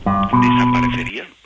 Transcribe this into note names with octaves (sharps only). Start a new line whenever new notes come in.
G2
B2